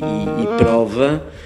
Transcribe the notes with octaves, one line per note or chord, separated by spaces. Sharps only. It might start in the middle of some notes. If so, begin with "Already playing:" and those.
D#3
D#3
G#3
A#3